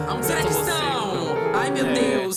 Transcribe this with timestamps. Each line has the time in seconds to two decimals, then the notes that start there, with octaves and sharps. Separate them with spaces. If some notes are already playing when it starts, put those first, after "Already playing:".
Already playing: D#2 D3 A#4
0.10 F#3
0.18 A#4
0.24 D#2 A4
0.39 D#2 A4
0.45 G#4
0.53 D3
0.68 C#3
0.82 E3
0.96 G3
1.11 C4
1.26 C#3 A#4
1.36 A4
1.40 E3 G#4
1.54 C#3 G4
1.65 F#3 C#4
1.76 C4
1.83 A#3 B3
1.98 B3 D4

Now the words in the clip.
Um tanto você, Ai, meu é, Deus!